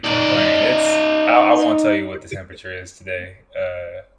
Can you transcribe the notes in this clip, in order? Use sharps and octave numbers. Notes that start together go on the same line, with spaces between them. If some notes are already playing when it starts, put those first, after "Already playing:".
D#4 D5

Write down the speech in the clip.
complain. It's I, I won't tell you what the temperature is today, uh,